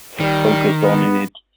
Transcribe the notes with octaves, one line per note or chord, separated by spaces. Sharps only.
D#3 G3
B3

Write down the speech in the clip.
f- focused on in it